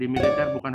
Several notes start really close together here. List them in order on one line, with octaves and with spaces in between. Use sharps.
F#5 C#5 D5